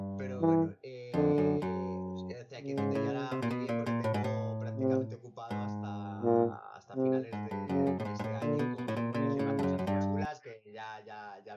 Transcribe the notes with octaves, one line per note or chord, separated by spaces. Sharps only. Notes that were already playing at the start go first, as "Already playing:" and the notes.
Already playing: G2
E3
F2 D3
F#2
F#2
C#3
G#2
A2
C3
A#2
B2
A#2
A#2
A2
G#2
A2
C3
G#2
A#2
C3
G#2
G2
F#2 C#3
F#2
A2
G#2
G#2
A2
A#2 D3
B2
B2
A2
A#2
A#2 C#3
A2
G2
F#2
F#2
G2